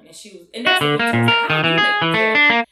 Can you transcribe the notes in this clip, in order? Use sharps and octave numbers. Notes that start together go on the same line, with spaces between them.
F#4
D3
A#3
A#2
A#4
D#3
E3
G#4
E3
A3
D4
A#3